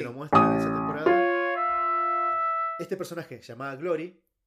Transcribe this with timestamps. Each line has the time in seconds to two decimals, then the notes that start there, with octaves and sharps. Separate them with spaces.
0.33 A1 D#6
1.06 F4 C#5
1.56 E5